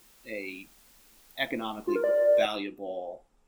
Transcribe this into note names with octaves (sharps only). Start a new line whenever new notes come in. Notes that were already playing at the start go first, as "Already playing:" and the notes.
F4
A#4
D5